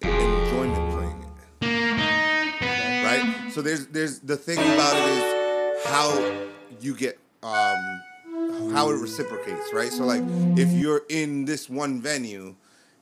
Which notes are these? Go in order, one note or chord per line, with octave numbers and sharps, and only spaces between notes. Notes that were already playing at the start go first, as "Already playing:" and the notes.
E1 F2 F#3 F4 G#4
D2
A#3
D#4
B3
F#2 A3 D#4
D4 F#4 A4
A#3
G2
F#5
E4
A2
B4
G#4
B3
F3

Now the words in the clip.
enjoyment playing it. Okay. Right. So there's there's the thing about it is how you get um how it reciprocates. Right. So like if you're in this one venue.